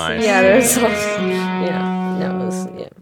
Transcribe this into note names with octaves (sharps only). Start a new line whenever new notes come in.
A#3
B3
A#3
A#3
G#3
F#3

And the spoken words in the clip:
in s- mice. yeah, they're in and sol- others. Yeah, no, it was, yeah.